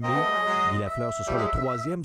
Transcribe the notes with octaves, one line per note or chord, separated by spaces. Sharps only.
A#3 C4 D#5
A3 B3
G3 A3
F#3 G#3
F#3 G#3
E5
F3 G3
F#3 G#3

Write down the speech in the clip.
mai. Guy Lafleur, ce sera le troisième